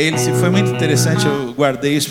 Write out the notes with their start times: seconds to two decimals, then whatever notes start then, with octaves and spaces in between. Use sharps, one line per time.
0.13 B2
0.33 B1
0.54 B2
0.74 B2
0.95 B1
1.16 G#3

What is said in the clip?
eles, e foi muito interessante, eu guardei isso